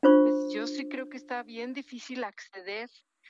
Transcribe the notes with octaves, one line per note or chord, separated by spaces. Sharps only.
D4 F4 C5 C#6